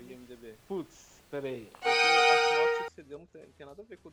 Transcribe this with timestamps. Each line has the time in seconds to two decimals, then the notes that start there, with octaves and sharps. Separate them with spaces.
1.86 A#4 F#5 G5 D#6